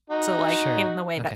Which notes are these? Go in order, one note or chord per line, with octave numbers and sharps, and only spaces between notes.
D#4 F#4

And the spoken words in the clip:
So, like Sure. in the way that Okay.